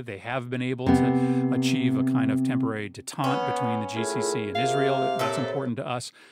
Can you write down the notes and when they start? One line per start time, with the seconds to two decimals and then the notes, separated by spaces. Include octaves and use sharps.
0.86 C3 B3
3.24 B3 C#4
3.95 A2 F4 G#4 A#4
4.55 C3 F5
5.19 A#2 E4 A4 C5 C#5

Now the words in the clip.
They have been able to achieve a kind of temporary detente between the GCC and Israel. That's important to us.